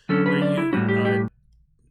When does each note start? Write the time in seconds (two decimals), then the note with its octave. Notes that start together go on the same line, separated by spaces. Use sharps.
0.09 D3 F#3 C#4 A4
0.26 B4
0.42 D5
0.58 E4
0.73 A2 G3 C#4 F#4
0.88 G4
1.05 G4